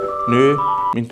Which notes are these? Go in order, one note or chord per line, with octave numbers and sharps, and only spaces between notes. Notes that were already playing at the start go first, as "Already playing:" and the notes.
Already playing: G4 B4 D5 E6
D6
D6
E6
D6
B5
A5
B5